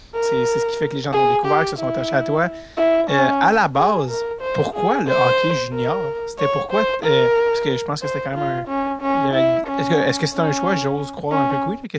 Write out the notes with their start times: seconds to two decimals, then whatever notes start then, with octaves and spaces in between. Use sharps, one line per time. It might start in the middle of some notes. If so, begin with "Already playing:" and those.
0.15 A#4
1.13 G#4
1.46 G4
1.79 E4
2.77 E4
3.10 C#4
3.76 G#4
4.09 A#4
4.42 C5
4.74 G#4
5.08 C5
5.73 A#4
6.39 C#5
6.71 C5
7.04 A#4
8.02 C5
8.35 F4
8.68 C#4
9.02 C#4
9.34 E4
9.67 C#4
10.33 C#4
11.31 C#4